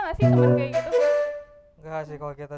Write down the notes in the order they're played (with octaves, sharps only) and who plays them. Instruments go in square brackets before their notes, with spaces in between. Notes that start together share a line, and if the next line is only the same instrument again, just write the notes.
[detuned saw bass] B2 [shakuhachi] E5
[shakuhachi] B4
D5
E5
B4
D5